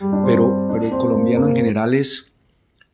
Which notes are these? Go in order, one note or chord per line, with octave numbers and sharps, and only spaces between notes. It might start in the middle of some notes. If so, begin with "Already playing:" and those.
Already playing: G3
D4
C4
D4
C4
A#3
A#3